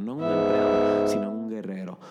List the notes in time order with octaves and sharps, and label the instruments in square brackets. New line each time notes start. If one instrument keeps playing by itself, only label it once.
[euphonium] G#2 [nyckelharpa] B3 E5